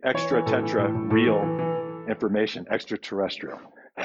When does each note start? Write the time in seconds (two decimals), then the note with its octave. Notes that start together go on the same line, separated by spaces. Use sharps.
0.14 E3 C#5
0.31 E3
0.46 A2 A4
0.63 E3
0.78 A2
0.95 A2
1.10 A2 A4
1.27 E3
1.43 E3
1.59 E3